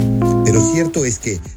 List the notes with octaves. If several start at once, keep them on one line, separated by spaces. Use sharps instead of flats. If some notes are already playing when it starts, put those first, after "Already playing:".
Already playing: A#2 G#3 C4
F4
E4